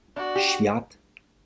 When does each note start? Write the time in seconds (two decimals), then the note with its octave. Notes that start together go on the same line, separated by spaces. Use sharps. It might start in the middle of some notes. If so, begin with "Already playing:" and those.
0.16 D4 F#4
0.36 G4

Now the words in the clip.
świat